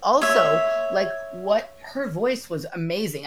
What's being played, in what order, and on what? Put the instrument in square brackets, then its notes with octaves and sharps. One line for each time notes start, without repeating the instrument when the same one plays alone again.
[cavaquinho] C#5 E5